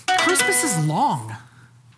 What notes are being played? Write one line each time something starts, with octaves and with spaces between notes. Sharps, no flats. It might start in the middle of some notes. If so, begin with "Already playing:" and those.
F#4
E4
C#4
B3